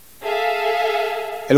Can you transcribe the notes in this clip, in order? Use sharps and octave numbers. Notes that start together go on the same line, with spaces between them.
G#4 A4 E5 F5